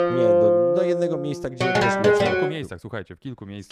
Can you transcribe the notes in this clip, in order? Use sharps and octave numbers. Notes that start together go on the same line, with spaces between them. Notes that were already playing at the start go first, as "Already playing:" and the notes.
Already playing: F3
F#3
G#3
G3
G#3
G3
F#3